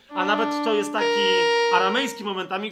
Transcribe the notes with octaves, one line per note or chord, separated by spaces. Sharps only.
D4
A#4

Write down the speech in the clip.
a nawet to jest taki aramejski momentami,